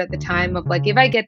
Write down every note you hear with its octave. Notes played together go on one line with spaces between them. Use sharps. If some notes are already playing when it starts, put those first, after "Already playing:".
D2
A#1 F2
C#3